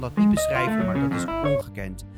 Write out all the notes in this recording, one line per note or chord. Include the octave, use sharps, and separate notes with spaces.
G#3
D#5
F4
A3
F#3
C#3
F2
E4
C#5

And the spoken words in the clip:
dat niet beschrijven, maar dat is ongekend.